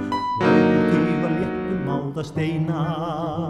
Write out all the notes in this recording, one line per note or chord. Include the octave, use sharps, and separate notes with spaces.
B5
F#3 A#3 D#4